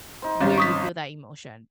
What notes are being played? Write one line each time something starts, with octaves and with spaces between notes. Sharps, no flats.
D#4 C5
G#1 G3 C#4 A6
C#6 D#6 B6